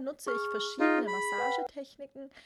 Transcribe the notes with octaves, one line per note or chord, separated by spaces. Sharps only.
G#4 C#6 F6
D#4 F4 G#4
B5
B4 F#5 G5